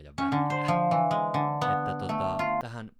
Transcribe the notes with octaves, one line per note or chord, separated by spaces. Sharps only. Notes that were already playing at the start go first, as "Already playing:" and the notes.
C#4
D3
C5
F3
E3
G#3
D3
B3
A3
F4